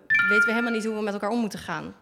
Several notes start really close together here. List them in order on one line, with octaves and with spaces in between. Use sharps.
A6 D7 F6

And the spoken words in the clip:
weten we helemaal niet hoe we met elkaar om moeten gaan.